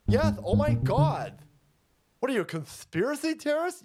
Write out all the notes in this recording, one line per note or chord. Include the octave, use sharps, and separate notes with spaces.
G#2
G#2
G#2
A#2
C3
D3